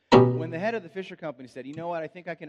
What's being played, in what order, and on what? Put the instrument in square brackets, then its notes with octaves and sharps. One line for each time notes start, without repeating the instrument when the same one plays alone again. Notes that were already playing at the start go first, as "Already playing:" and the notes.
[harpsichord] A1 B2 C#4 G4 B4 A#5